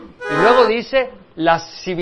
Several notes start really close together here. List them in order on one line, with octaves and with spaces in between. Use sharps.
B4 G#4 D#5 C4 A4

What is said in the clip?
Y luego dice las,